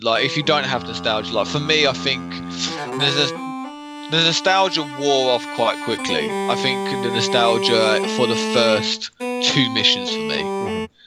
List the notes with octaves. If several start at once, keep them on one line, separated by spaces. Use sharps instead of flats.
E3
G2
F2
E3
D3
B2
C3
D3
E3
C4
D4
C4
B3
A3
G3
A3
B3
C4
B3
A3
G3
A3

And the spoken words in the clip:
Like if you don't have nostalgia, like for me, I think there's a the nostalgia wore off quite quickly. I think the nostalgia for the first two missions for me, Mhm.